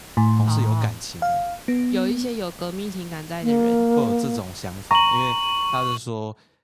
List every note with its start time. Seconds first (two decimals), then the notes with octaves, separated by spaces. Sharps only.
0.17 A2
1.22 F5
1.68 B3
3.43 A#3
4.91 A#5 C#6 F#7